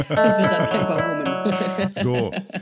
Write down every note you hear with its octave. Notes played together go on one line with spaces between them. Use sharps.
A3 D#5
E4
F#3
E4 D5
F#3
F#3